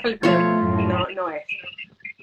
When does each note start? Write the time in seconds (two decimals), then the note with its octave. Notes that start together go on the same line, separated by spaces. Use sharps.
0.23 B2 F3 A3 F4 C#5
0.63 F#2 A2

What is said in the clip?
pero no, no es.